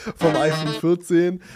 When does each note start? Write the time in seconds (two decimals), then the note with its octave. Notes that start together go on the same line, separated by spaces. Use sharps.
0.21 G2
0.34 D#4
0.51 D#3
0.66 A3